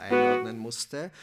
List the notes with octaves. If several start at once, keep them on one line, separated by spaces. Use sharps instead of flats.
B3 F#4